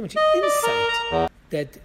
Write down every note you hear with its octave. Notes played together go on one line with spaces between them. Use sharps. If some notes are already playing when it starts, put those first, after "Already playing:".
D#5
D5
A#4
A#5
E2